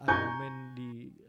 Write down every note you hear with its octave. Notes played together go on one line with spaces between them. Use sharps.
G#5 A#5 C#6 G6